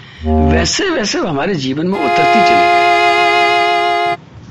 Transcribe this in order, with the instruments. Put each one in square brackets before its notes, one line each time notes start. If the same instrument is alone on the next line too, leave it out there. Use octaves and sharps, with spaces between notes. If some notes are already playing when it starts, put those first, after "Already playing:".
[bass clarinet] D#2
[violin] F4 G#4